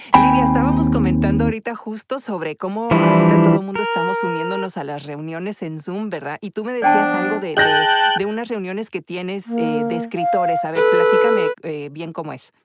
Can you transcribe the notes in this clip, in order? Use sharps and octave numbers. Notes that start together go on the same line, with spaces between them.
D#2 C4 G5 G#5 B5
E3 F3 G3 D4 E4
A#4
F3 B3 D4 D5 G5 A5
G#4 D#5 G5 A5 F#6 G6 A#6
A#3
F5
A4 B4